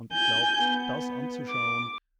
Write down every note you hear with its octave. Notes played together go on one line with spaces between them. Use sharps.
G#5 G6
B3
D6